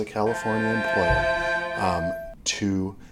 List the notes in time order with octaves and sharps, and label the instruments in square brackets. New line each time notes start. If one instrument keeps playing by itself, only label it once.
[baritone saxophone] F3 [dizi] E5 [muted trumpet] G5 [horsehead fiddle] A5